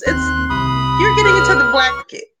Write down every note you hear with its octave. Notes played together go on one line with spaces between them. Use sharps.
D#2 C4 C6 F#6
C2 C3 B5 D#6
C#2 F6
C#6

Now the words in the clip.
It's you're getting into the black market,